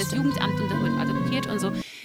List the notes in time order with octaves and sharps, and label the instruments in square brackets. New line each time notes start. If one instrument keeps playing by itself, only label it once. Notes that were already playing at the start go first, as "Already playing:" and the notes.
Already playing: [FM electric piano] F2 D3 F3 [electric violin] C5
[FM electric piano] G#2 D#3 F#3 B3 [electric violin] B4
[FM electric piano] D3 G3 A#3 C#4 E4 [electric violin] C5
[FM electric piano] C3 F3 G#3 B3 [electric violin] C#5
[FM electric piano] C#3 F#3 A#3 D#4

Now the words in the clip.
das das. Jugendamt und das wird adoptiert und so.